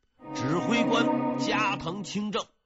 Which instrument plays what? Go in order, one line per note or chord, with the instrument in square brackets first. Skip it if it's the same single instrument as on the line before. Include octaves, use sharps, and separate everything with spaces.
[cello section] C#3 B3 C4 D#4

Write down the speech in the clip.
指挥官加藤清正